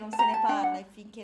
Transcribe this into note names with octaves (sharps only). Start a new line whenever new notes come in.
A5
G4 A#5
A5
D4 G5
F#5